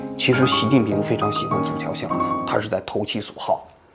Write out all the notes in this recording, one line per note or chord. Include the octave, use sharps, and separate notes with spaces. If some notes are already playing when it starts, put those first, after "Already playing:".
Already playing: C#3 G#3 C4
G#2 G3 C#4 F6
D#6
C#6
D#3 G#3 D#4
D#6
D#6
D#3 A#3 C#4 C#6
G2 F3 C4 D#4 C#6
C#6
C#6